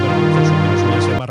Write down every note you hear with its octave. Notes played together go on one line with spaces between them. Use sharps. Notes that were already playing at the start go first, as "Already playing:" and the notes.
Already playing: G2 F4
D#3
D#3
G2
G2